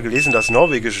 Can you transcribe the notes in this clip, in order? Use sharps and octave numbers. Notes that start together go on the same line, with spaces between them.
E7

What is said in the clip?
gelesen, dass norwegische